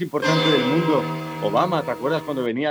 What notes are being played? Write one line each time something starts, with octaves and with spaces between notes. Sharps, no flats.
D#2 D4 C5